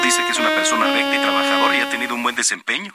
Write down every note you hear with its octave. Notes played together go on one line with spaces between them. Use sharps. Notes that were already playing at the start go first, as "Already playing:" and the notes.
Already playing: F4
D#4
C#4